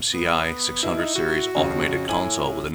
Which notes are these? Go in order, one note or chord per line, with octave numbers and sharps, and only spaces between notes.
B3
B2 E4
D#4
F#4
F2 C#3
A2 E4 G#5 F#7